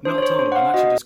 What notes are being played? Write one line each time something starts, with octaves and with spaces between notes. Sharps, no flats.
D4 C5
C#5
C5
D4 C5
F#5
F5
F#4 D#5